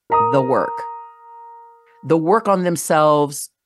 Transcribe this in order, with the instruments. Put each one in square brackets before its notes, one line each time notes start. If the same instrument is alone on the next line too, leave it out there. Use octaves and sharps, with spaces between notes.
[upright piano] A#4 A#5 D#6